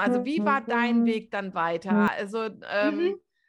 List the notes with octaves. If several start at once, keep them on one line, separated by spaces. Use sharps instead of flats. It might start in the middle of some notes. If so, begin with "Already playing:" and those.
B3
G#3
A#3
G#3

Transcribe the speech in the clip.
Also wie war dein Weg dann weiter? Also ähm, mhm.